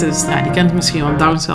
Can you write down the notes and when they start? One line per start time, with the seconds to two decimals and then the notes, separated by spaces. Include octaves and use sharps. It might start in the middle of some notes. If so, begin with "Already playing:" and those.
Already playing: G2 F3 F4
0.09 D#4
0.22 D#4
0.28 F4
0.48 C2 A#2 F3
1.07 D#2 C#3 F3